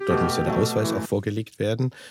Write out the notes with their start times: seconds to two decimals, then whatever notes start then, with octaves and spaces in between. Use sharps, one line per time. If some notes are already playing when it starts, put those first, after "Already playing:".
Already playing: G4
0.10 B2 A3
0.45 B2 F#3 A3
0.82 E3 A3